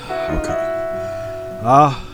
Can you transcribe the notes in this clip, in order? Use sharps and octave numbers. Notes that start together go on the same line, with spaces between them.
E4 F#4
D#4 F4
E4 F#4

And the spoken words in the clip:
好渴，好，